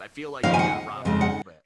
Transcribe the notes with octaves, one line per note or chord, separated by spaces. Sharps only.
D#2 C#3 F3 A#3 D#4 F5
G#5
F#5
F2 C#3 G#3 D#4
F#5